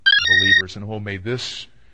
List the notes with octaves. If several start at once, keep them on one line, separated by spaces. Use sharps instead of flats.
G6
G#6
F6
A#6